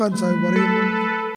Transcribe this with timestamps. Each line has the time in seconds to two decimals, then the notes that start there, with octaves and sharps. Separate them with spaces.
0.13 F#3 G3 A3 B4
0.56 A4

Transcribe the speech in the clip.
ഖാൻ സാഹിബ് പറയുന്നു